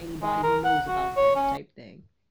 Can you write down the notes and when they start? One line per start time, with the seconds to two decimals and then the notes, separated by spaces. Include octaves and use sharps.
0.22 G#3
0.43 A#4
0.64 F#5
0.87 F#4
1.16 C#5
1.36 C#4